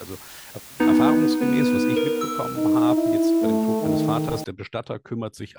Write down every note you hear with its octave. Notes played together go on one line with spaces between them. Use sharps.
B3 D#4
B3
A#4
E6
D#4
E4
A3
D#3